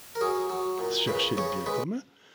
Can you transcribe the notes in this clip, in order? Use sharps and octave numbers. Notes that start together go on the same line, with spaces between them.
A#4
F#3 G#4
F#3
A#2
C#3 B4
C#3 C#5
G#3 B4